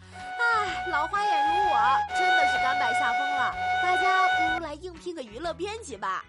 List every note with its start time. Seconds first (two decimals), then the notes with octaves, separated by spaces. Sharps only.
0.18 F#5
1.15 G#5
2.11 F#5
2.60 F#5
3.56 F#5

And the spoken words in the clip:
唉，老花眼如我，真的是甘拜下风了。大家不如来应聘个娱乐编辑吧。